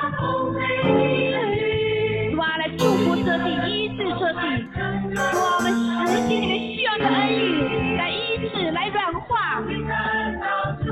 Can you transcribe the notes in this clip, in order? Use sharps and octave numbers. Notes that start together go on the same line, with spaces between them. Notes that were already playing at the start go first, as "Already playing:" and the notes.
D3 F#3 C#4 A4
G3 C4 A#4 B4
A#4 C#5
G#3 F4 A4 D5 D#5
A#3 F4 A#4
G#3 A#3 B3 D#4 G#4
C#3 C4